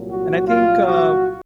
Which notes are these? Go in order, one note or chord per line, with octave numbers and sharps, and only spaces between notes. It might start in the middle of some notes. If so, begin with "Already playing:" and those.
Already playing: C2 A#2 F#3
F#4
F4
F#4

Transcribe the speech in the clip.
and I think uh,